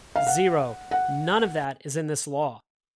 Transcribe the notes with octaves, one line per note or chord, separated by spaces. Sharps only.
F5
F#5
F#5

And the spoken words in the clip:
zero. None of that is in this law.